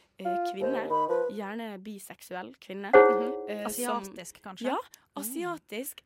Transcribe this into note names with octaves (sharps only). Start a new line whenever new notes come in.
F4
D#2 C5
D#3 B5
F3 B4
D#4 E4 G#4 C5 C#5 F#5